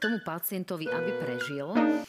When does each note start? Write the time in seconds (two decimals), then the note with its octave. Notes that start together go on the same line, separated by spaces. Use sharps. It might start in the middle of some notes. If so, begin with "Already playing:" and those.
0.02 F#6 G#6 A6
0.86 B2 A#3 B4
1.41 F6
1.75 C#3 A#3 D4 D#4